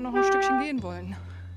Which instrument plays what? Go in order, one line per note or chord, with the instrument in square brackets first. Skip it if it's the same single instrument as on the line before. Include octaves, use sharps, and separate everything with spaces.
[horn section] G4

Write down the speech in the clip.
noch ein Stückchen gehen wollen.